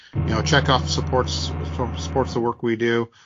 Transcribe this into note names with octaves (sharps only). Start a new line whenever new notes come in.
E2 G2 D3 E3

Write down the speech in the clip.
you know, Checkoff supports supports the work we do.